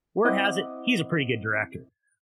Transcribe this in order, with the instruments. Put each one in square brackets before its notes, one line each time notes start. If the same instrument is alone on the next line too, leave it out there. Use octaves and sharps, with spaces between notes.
[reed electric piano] C4 E4 D#5 F#5 D6